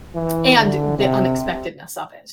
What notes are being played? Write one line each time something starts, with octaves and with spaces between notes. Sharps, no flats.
E3
D3
C3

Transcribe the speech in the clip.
and the unexpectedness of it.